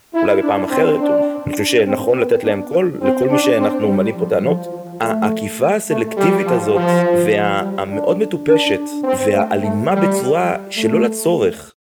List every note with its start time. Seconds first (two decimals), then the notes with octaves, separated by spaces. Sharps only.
0.13 E4
0.42 D4
0.71 C4
1.00 D4
1.57 D4
1.86 C4
2.15 B3
2.43 D4
3.01 C4
3.30 D4
3.58 C4
3.87 G3
4.15 F3
4.44 F3
4.72 F3
5.02 A3
5.88 A3
6.17 G3
6.45 F3
6.75 F3
7.60 G3
7.89 D4
8.46 D4
9.04 C4
9.33 A3
9.62 A3
9.90 G3
10.77 A3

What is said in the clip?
אולי בפעם אחרת, אני חושב שנכון לתת להם קול, לכל מי שאנחנו מעלים פה טענות. העקיפה הסלקטיבית הזאת, והמאוד מטופשת, והאלימה בצורה שלא לצורך,